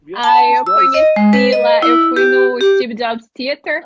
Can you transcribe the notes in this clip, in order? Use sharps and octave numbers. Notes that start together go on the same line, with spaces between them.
A5
E6
D#5
G#3
B4
D#5
E4
G4
G4